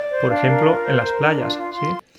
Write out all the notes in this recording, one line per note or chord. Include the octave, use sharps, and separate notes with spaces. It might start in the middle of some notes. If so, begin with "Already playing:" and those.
Already playing: D5
C5
D4 F5
A#4
F4
C5
A#4
D4
F4
F4
F4 C6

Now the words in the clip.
Por ejemplo, en las playas, ¿sí?